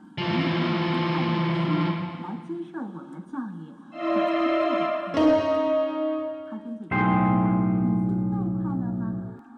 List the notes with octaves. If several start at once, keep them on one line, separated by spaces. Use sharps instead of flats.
E3 F3
E4 D5 D#5 F5 C6 E6
C#4 D#4
B1 A2 G#4 G5 C6